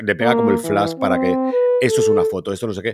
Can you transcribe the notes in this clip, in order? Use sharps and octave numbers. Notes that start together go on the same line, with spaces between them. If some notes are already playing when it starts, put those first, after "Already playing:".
A#3
E3
C4
B4
A4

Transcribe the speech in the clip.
pega como el flash para que esto es una foto, esto no sé qué.